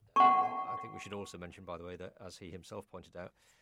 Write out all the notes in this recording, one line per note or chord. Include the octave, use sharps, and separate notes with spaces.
F#5 C#6